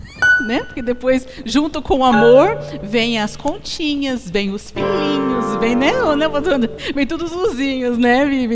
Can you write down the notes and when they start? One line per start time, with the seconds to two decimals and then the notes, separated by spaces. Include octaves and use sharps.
0.22 F#6
2.10 D3 G#4 G#5 C#6
4.76 D3 G3 A#3 C4 F4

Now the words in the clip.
né? Porque depois, junto com o amor, vem as continhas, vem os filhinhos, vem, né? né vem todos os usinhos, né, Vivi?